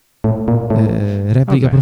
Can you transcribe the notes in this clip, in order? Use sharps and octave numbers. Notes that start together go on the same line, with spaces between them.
A2
A#2
A2